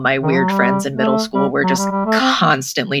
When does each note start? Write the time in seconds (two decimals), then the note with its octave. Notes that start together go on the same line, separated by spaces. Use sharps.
0.22 D#3
0.35 F#3
0.49 G3
0.92 A3
1.35 G3
1.63 F#3
1.78 G3
1.91 G3
2.06 A3
2.20 C4